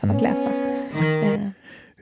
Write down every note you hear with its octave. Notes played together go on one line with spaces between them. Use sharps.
B3 C#4
D#3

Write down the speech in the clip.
att läsa. Eh,